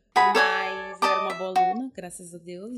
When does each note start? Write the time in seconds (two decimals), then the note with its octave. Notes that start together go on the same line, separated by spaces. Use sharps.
0.16 F#4 G#4 B5
0.35 A4 C#5 D5 G#5
1.02 D5 D#5 A5 D6
1.30 E5
1.56 F#4